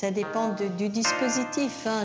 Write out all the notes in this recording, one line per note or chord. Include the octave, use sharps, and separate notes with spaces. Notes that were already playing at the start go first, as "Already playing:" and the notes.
D#3
D4 D#4 F4 C5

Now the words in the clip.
Ça dépend de- du dispositif. hein.